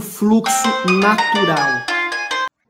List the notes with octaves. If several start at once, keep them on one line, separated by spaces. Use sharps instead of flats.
C4
C5
D#6
F4
A#5
D5
G#5
F4
G#5
C5